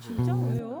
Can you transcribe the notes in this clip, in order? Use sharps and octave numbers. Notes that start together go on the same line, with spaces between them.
B2